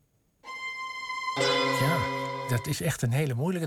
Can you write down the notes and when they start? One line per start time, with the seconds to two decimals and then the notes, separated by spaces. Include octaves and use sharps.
0.46 C6
1.36 C3 B4